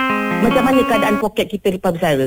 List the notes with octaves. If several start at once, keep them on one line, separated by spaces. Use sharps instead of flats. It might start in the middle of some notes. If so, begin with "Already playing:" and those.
Already playing: C4 C5
G#3
F3
C#4
C#4
C#4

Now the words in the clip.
macam mana keadaan poket kita lepas bersara.